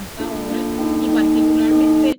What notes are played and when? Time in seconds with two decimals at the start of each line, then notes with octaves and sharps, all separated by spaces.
0.18 A#3 D4 F4 A4
0.49 A#3 D4 F4 A4
0.78 A#3 D#4 A4 D#5 G5
1.08 A#3 D#4 A4 D#5 G5
1.38 A#3 D#4 A4 D#5 G5
1.69 A#3 D#4 A4 D#5 G5